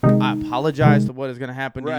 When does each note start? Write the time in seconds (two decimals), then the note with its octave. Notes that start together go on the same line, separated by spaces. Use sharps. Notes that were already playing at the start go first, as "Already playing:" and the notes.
0.03 C3 D#3 G#3 D#4
0.81 C3 D#3 G#3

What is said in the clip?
I apologize to what is gonna happen Right.